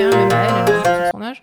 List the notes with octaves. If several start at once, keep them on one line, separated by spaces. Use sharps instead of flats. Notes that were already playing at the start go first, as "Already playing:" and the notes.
Already playing: G3
A#2
A#2
C4
G#3
F3